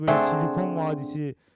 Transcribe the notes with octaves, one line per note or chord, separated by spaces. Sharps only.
D3 A3 C4 G#4